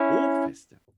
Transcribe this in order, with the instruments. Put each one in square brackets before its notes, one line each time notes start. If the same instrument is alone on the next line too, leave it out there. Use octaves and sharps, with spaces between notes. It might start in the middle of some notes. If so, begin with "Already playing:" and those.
Already playing: [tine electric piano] C#4 E4